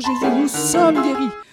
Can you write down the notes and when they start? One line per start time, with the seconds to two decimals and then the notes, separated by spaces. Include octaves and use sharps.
0.04 A5 B5 C6
0.21 G3 A3 B3 C#4 G4 G#4
0.54 D3 D#3
0.74 D#3 F3 A3
0.95 E4 F4 G#4 C6 E6
1.15 G#4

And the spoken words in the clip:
Jésus, nous sommes guéris.